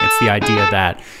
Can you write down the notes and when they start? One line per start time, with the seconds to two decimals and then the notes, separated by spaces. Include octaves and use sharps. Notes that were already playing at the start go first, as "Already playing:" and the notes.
Already playing: A4
0.43 G#4
0.57 A4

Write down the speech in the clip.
It's the idea that